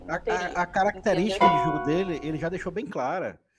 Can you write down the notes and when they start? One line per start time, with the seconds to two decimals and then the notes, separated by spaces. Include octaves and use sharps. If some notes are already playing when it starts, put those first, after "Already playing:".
1.41 F#4 B4 F5 B5